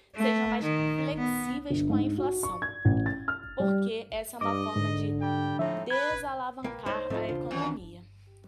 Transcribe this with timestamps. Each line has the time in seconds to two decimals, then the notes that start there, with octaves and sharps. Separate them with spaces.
0.16 A3
0.63 D#3
1.17 B3
1.70 G1
1.90 G#2
2.18 F#4
2.43 C#6
2.62 G#6
2.85 A1
3.06 A6
3.28 F6
3.60 G3
4.41 G2 D#5 D6
4.76 G#2 D3
5.20 G3 G5
5.59 A2 F3 C4 D#4 E5
5.90 B4 G#6
6.64 A#3 B4 G5
6.86 D#4 C5 C#5
7.10 G#2 F3 A3 C4 D#4 F4
7.29 E1 C#3 D4 F4
7.51 F#2 D#3 E3 C4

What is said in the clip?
sejam mais flexíveis com a inflação, porque essa é uma forma de desalavancar a economia